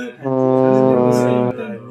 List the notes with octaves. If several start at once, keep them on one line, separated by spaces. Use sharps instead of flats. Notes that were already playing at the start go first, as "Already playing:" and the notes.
C3
B2